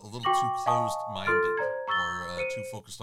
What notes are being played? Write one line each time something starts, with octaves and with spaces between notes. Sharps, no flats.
F#4 G5 C#6 D6 A#6 F#7
D#5 F5 G#5 A5 C#6 D#6
F4 A4 C6 F6 A6 D7
C5 D5 A#5 G#6
A#5 C#6 E6 A6 G7
C5 C#7 D#7